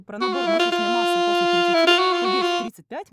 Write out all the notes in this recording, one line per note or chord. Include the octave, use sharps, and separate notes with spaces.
F#4
F4
E4
F4
F4
E4
F4
F#4
F4
F#4
F4